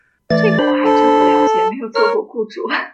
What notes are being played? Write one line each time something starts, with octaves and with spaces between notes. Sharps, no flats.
E3 A3 D5 A6
D4 C5 B5
A4
A#4 C#5 F6